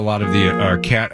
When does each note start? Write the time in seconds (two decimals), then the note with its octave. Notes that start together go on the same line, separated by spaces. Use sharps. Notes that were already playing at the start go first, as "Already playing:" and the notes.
0.22 F3 A#3 G#4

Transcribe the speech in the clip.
lot of the uh, cat